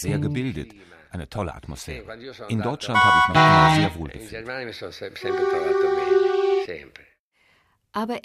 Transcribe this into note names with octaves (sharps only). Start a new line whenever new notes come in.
D3
F#5 B5 C#6
D#3 F#4 B4 E5
F#4 G4